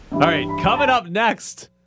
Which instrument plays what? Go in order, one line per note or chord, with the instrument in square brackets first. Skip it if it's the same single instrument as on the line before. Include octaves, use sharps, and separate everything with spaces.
[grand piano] G2 E3 G3
B5
A5